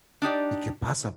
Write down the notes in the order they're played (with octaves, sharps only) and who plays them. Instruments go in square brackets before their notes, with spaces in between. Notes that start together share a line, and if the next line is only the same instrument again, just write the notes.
[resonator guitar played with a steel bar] D4 D#4 G4 D5